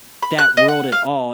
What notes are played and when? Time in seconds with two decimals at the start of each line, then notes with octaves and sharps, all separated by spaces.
0.22 B5
0.38 F#6
0.57 D#5
0.68 F#5
0.92 F5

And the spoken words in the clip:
that world at all.